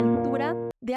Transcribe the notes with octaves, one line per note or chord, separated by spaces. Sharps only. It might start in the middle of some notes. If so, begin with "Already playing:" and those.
Already playing: A#2 A#3
A#2 A#3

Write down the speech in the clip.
altura de